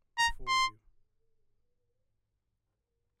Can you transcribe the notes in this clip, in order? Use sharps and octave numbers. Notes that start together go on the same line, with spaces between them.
A#5
C6